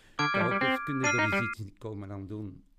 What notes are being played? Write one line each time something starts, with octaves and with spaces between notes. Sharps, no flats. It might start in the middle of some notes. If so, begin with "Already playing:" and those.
D3 D6 F6 G#6 D7
G3
F3
G3
C4
D4 F6 C7 D#7
D#4
G3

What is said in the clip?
kuikens, kunnen er eens iets komen aan doen?